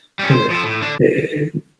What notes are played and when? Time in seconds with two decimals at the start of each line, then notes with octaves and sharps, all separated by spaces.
0.19 G3 C#4
0.31 C5
0.50 F3 A4
0.65 A2
0.82 D3 D4